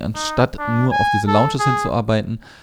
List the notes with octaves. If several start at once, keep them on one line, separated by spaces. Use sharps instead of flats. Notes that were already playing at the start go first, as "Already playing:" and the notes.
D#4
D4
G#5
A4
G#4